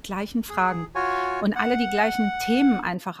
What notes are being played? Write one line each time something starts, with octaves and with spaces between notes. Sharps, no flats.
G#4
F4 F#4 C#5 G#5
F#5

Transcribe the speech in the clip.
gleichen Fragen und alle die gleichen Themen einfach